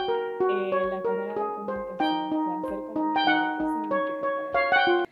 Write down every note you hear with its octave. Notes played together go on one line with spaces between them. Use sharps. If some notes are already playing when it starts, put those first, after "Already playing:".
Already playing: F#4 G5
A#4
F#4
C#5
A#4
G#4
C5
D#4 G5
D#4
C5
D#4
G5
D#4 F#5
D#4
C#5
C#5
C#5 F5
F#5
G5
F4